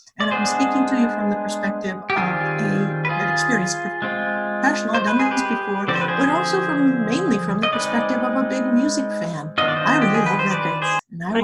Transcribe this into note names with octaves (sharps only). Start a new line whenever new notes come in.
D5
G#3 B3 D4 G#4 C5
G4
D#3 G3 C4 F4 G#4
B4
F4 G#4
G#3 C4 F4
C5
B4
G#4
G4 B4
D3 F3 C4 D5
C5
B4
G#4 C5
D#5
G#3 C4 D#4 B4 D5
D#3 B3 D4 F4 D#5
D5
C5 D#5
G4
G#4
B4
C5
B4 D5
G#4 C5